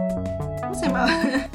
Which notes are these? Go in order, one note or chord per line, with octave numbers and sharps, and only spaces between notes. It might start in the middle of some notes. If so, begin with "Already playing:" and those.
Already playing: F#3 E5
F#2
D3
B3
F#3
E4